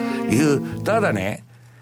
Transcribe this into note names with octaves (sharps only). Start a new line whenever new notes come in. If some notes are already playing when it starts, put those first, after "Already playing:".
Already playing: A#3 C4
G4
E3
E3
A2
E3